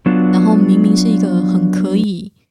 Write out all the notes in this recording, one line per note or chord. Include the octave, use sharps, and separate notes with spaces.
F#3 B3 D4 F4